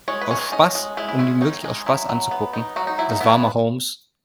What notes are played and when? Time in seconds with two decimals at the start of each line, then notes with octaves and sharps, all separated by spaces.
0.08 G#3 C#5
0.21 B4
0.31 C#4 C#5
0.52 C#4 D#5
0.75 G#3
0.97 G#3 E4
1.09 E4
1.19 C#4 E4
1.41 C#4 D#4
1.64 G#3
1.86 F#3 E4
2.09 F#3
2.31 B3
2.53 D#4
2.76 F#3 F#4
2.87 D#4
2.98 F#3 E4
3.10 D#4
3.21 B3 E4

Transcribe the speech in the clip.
aus Spaß, um die möglich aus Spaß anzugucken. Das war Mahomes